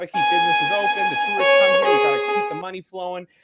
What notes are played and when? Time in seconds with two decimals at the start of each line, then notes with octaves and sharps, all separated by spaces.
0.15 G#5
1.40 C#5
1.84 G#4